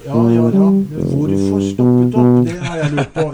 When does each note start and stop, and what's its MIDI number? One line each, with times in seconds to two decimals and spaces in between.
0.14 0.48 46
0.53 0.80 55
0.96 1.19 29
1.25 1.70 43
1.78 2.06 47
2.16 2.40 47